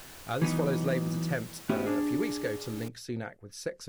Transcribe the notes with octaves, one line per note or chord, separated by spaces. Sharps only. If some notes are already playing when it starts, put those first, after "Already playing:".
E3 F#3 B3 D#4
A3 B3 C#4 E4 F#4 G4
D4 G#4